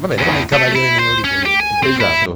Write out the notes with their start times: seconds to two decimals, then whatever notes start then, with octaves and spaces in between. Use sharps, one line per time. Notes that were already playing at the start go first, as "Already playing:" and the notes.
0.18 E2
0.53 A3
0.76 E4
1.00 C5
1.24 C#4
1.45 G4
1.60 G#5
1.83 C4
2.01 E4